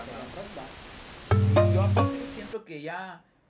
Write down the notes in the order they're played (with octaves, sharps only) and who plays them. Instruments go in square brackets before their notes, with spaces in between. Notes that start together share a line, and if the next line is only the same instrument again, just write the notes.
[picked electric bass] G2 A#2 G3 [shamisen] A4
[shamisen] F4 D5 D#5
C#4 B4